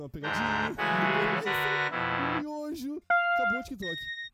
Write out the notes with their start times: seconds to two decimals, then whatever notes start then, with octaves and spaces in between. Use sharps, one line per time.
0.23 D2 G#2 D4 A#5 G6
0.78 C#3 E3 G#3 A3 F#4 G#4
1.45 D3 F#4 A#4 B4 D5 A#6
1.91 F2 B2 E4
3.10 F5
3.82 A#6